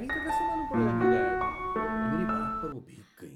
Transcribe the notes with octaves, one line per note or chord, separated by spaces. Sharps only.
A#6
A5
A#2
F#4
C#6
A3
E6